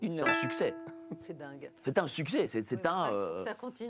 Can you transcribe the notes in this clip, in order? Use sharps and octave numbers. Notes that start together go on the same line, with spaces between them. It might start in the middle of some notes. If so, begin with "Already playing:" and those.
E4 A5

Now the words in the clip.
C'est un succès. C'est dingue. C'est un succès, c'est c'est Oui, un, ça- euh, ça continue.